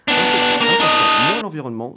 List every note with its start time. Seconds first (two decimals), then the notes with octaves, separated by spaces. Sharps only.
0.08 B3 D4
0.61 A#3 A#4
0.80 D4 D#5